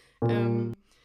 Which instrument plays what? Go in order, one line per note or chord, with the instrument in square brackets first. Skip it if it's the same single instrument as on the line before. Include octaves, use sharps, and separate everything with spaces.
[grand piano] A#2